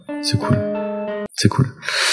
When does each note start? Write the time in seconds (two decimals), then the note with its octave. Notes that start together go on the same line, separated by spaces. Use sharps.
0.09 D4
0.42 G#3
0.75 A4
1.08 G#3